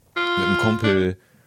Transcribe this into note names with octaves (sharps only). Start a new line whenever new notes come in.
F4
D4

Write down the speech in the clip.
mit einem Kumpel